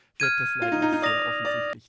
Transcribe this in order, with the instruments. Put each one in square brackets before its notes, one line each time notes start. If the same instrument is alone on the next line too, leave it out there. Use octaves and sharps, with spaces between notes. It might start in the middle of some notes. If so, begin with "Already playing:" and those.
[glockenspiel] F6 G#6 D#7
[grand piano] F4
D#4
D#4
D#4
[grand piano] D5 [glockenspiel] D#6 A#6 F7
[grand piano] D5